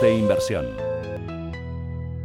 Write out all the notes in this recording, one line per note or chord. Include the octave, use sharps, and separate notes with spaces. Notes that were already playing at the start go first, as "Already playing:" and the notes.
Already playing: C5